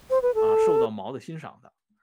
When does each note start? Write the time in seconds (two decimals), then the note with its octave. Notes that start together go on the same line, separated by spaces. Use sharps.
0.10 C5
0.22 B4
0.35 A4